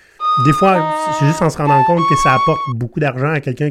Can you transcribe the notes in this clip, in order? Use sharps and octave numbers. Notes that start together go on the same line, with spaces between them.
D#6
D#4
A5
C#6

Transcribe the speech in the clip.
Des fois, c'est juste en se rendant compte que ça apporte beaucoup d'argent à quelqu'un